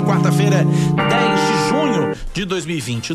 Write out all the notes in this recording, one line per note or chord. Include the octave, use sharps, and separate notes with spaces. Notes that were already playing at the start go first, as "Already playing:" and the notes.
Already playing: D3 F3 G#3
D#3 G3 D4 G4 A#4